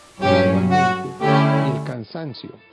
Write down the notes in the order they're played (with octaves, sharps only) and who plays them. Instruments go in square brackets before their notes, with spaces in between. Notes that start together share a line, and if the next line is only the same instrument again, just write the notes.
[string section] G2 F#3 C#4 G4
F#4
D3 A3 C#4 E4 G4